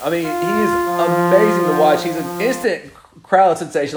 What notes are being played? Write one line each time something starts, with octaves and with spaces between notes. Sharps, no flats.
F4
F3
F3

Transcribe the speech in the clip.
I mean, he is amazing to watch. He's an instant crowd sensation.